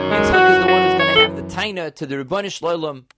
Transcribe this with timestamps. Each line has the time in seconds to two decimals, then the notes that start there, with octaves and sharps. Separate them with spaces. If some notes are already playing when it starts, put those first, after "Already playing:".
Already playing: F#2 D#3
0.11 G#3
0.33 F#2 E3 F#4
0.67 F#4
0.99 C#5
1.15 A4